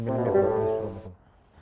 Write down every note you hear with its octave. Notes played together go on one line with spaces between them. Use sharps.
C3
B2
G2
G3
A2